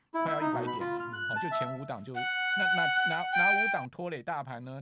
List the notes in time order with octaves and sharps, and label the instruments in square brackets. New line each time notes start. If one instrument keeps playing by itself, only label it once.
[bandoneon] E4
E5
D#4
B2
B5
F4
F6
F#6
A5
E5
[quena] F#5
[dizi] G5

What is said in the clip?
快要一百点了。好，就前五档就那那拿拿五档拖累大盘呢？